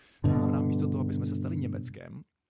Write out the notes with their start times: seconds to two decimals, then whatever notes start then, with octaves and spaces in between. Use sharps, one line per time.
0.24 G2 B2 D3